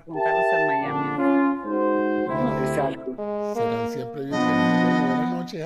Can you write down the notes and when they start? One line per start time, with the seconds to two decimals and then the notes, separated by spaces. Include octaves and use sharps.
0.15 G4 A#4 E5 G5 A5
0.82 A#1 D3 D4
1.17 C#4 F4
1.65 G#3 D#4 F#4 C5
2.28 D2 C3 E4
3.18 G#3
3.56 A#3
4.31 F3 B3 D4 D#5